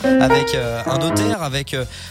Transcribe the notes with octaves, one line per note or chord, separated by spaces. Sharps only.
C4
A#4
E3
G#2